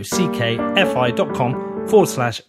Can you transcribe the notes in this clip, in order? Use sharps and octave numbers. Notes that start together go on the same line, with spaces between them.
G3 A#3
A#3 D4
A3 C#4
A3
G3
G3
A3
G3
A3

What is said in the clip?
C K F I dot com forward slash